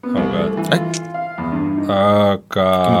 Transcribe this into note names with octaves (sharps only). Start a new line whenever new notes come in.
B3
C2
A3
E3
F4
F5
E2
G2
D#4